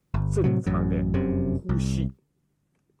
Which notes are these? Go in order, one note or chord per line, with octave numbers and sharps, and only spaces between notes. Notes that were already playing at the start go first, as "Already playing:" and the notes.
G1
A2 C3 F#3
A1 F#2
F1 F#2 C3
C2